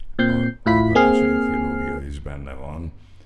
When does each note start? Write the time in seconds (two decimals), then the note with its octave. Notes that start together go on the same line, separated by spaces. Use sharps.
0.19 A#2 C4 G6 C7
0.66 A1 A2 E4 F4 B5 B6
0.95 A#3 C4 G#4 G#5 F6 C7